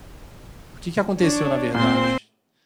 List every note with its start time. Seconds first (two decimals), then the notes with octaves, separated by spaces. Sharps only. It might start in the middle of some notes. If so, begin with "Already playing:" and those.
1.19 D4 C#5
1.75 A#2 C4 C5 C6